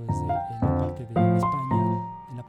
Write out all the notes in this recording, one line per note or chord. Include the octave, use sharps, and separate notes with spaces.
F2 D3 F3 A#5
F5
G5
F2 D3 F3
A2 F3 F5
C6
A2 F3 A#5